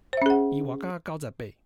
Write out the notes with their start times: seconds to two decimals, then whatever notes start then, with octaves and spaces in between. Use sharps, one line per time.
0.13 C5
0.17 E5
0.22 C#4
0.26 G#4
0.30 F#5